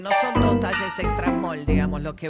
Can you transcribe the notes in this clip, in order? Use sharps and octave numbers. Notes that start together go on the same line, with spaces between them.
D5 G5 A5 A#5 C7
G1 A#3 B3 D#4 B5 E7
A5 A#5 D6 F6 F#6 A#6
G#1 G#4
C4 E4
G1 F#2